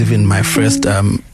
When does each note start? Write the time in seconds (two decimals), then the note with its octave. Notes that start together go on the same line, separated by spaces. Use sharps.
0.02 E3
0.56 C#4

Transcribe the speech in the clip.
Even my first um,